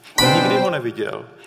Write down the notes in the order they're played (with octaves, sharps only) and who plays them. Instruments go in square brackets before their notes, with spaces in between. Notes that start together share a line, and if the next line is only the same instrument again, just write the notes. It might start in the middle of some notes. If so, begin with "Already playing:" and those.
[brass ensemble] G#2 D4 B4 [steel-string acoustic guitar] B2 C4 [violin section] C5 G5 [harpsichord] B5